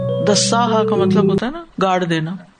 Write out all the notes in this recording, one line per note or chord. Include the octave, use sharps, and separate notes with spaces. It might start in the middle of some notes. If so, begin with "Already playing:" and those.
Already playing: B2 F#3 C#5
B4
B2 G3
A4
A2 E3 G3 F#4
G4